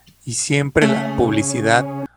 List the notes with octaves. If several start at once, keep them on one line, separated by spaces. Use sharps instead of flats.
C#3 A3 C#4 G#4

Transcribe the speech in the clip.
y siempre la publicidad